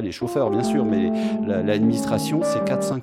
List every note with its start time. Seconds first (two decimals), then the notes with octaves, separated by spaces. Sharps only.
0.21 F4
0.46 G4
0.63 A3
0.89 A3
1.23 G#3
1.39 G#3
1.56 D#3
1.83 C#4
2.11 D#3
2.42 D5
2.60 G3